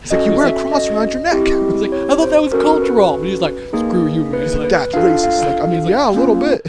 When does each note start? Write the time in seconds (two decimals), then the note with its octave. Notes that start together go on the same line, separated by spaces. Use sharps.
0.11 C#4 F#4 A4 D#5
0.41 E5
0.71 D#5
1.32 C4 E4 G4
1.92 C#5
2.22 C5
2.52 C#4 F#4 A4 A#4
2.82 B4
3.73 A#3 D#4 G#4
4.33 B4
4.64 B4
4.93 D4 F4 A4 F5
5.24 F5
6.14 A#3 C#4 F4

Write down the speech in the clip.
It's like, you he's wear like, a cross around your neck. he's like, I thought that was cultural. And he's like, screw you, man. He's like, that's racist. Like, I mean, like- yeah, a little bit.